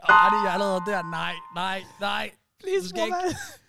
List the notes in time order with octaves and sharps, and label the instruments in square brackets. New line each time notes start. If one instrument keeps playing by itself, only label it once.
[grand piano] A5 A#5 C6 D#6 F#6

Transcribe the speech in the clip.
Og er det jeg er allerede der? Nej, nej, nej. Please, Du skal ikke.